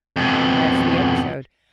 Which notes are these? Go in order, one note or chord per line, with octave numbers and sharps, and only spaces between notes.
F2 B2